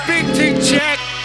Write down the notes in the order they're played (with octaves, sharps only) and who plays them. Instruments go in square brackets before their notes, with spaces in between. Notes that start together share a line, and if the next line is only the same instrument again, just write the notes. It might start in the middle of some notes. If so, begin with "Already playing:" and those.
[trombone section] D2 C#3 F#3 A3 C4